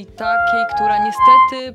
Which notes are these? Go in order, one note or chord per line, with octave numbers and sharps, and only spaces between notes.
F5
G#5
C6